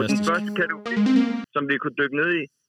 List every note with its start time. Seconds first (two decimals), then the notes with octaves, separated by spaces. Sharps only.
0.09 G#3
0.86 A#3
0.97 G#3
1.06 C4
1.16 A#3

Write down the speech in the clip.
Og den første kategori, som vi kunne dykke ned i,